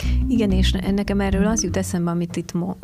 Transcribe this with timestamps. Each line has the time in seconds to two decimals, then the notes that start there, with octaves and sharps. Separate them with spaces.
0.03 B1
0.21 C4
0.35 A2
0.50 B1
0.74 F#3
0.88 C#4
1.06 B1
1.32 F#3
1.51 D#4
1.67 F#2